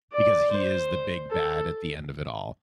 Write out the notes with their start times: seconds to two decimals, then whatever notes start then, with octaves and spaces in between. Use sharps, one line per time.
0.13 D5
0.52 C5
1.31 A4